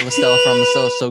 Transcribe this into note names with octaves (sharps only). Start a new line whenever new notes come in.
B4 F7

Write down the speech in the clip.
La Stella from. La Stella's so